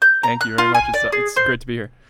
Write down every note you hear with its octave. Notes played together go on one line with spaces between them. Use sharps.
G6
A#5
F#6
F4
G#5
D5
G#4
C5